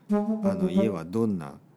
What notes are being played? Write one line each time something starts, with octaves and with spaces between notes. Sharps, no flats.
G#3
A3
G3
F#3
G3